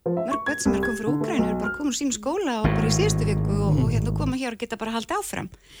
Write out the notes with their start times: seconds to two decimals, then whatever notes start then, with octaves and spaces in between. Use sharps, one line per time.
0.06 F3
0.17 E5
0.31 C#6
0.46 G#6
0.66 C2
0.83 G#6
1.07 D3
1.21 A3
1.38 B1
1.64 F6
2.64 G#1 A2